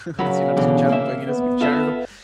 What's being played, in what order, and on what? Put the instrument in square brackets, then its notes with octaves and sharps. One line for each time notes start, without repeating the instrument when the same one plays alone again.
[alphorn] C#3 [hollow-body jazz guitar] F#3 A#4 B5
[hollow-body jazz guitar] B2 D3 E3
A#3 E5
[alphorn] B3
[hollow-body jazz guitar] F4 A4 E5